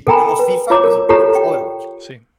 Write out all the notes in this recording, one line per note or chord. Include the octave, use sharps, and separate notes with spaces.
A4 A#4 G5 G#5 A#5 B5
B4
F4 C#5 A#5 D6
A#4
F4 G4 A4 C#5 A#5
G5